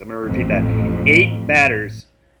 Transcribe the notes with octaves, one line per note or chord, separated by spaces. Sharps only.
A1 F2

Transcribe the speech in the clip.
I'm going to repeat that: eight batters